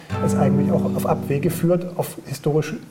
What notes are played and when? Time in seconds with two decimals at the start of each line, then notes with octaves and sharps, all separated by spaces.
0.10 G2 B2 A4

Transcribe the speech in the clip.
es eigentlich auch auf Abwege führt, auf historisch,